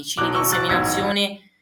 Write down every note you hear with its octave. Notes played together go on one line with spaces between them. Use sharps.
B1 B2 F#3 D6 F#6
C#6 E6
F#6 A6
A1 G#2 F#3 B3 E6 G#6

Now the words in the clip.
I cicli di inseminazione